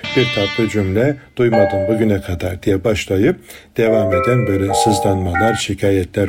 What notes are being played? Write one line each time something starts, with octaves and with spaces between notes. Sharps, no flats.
D4
D5 G5
G4 C#5 E5
G4 C5 E6 B6 C#7 D7
B4
A#4 D5 F5 G5 G#5
G5 F6 F#6 A#6 B6 C#7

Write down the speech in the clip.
Bir tatlı cümle duymadım bugüne kadar diye başlayıp devam eden böyle sızlanmalar, şikayetler